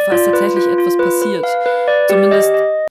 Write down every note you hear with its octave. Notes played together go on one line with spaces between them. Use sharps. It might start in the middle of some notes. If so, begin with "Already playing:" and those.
Already playing: D5
F4
B4
F4
F4
B4
B4
F5
B4
D5
G4
D#5
D#5